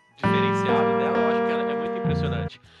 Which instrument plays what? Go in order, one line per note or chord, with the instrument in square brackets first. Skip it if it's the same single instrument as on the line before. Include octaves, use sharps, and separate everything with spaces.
[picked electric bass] A2 F3 A3 [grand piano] G3
[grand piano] A#3
A#3
[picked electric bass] F2 D3 F3